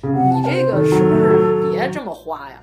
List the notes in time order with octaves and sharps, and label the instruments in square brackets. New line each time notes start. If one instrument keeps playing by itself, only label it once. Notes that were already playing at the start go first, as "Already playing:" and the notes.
[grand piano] C#3
[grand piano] C3 [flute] F#5
[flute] A5
A#4
C5
[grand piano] D#3 [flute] A4
[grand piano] F#3
A3
F#3